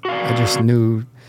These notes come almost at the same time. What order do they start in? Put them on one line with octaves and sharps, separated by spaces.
F#4 F5 D5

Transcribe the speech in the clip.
I just knew